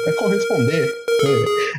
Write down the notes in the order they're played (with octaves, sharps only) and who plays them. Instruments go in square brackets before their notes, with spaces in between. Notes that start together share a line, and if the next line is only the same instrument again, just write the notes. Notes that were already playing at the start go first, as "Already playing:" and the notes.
Already playing: [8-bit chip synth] A#4
A#4
A4
G#4
G#4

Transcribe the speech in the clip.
É corresponder. Né?